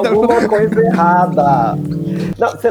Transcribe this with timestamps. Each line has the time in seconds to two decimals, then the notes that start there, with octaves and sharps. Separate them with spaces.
0.15 A3
0.41 A3
0.59 E3
0.67 F#3
0.78 E3
0.85 F#3
1.02 F#3
1.19 E3
1.47 D3
1.72 D3
1.90 E3
2.07 F#3